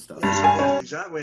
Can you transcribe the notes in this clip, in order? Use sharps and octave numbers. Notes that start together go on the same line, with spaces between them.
G2
G#5
C#4